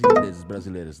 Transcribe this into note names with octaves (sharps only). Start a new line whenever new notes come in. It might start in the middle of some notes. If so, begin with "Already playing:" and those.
B4
A4
D#5